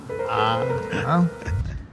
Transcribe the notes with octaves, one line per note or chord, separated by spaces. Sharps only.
A4 B4
A#4 C5
A4 B4
C5
B4
A#4 C5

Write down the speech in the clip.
Ah.